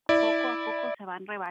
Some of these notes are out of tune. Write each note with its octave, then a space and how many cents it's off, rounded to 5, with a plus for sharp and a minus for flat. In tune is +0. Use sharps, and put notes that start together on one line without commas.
E4 -5 D5 +5